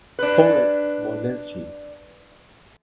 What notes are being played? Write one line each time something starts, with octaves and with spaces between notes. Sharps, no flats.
D4 B4